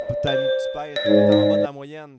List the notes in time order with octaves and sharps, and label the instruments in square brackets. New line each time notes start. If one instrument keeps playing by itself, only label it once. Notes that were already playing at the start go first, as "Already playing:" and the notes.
Already playing: [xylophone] D5
C5
D5
[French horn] G#2 [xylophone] C#5
[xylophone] D5